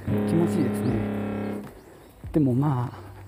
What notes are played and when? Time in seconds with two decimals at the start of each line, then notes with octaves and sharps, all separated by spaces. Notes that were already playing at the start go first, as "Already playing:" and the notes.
0.07 G#2 C#3 G#3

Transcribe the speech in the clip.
気持ちいいですね。でもまあ